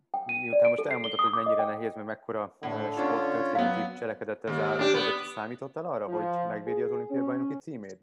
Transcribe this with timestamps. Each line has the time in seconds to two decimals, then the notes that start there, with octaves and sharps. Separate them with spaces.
0.14 G5
0.29 D#7
0.53 D5
0.65 D7
0.78 A4
0.91 C7
1.04 G7
1.19 D#6
1.33 D6
1.46 D#5
1.59 G5
2.63 A2 D3
2.97 C#4 D4 F4 A4 C#5
3.55 F#3 B3 F5
4.47 D#2
4.79 D4 G4
4.94 B3
6.07 F3
6.66 G#4
7.09 C#4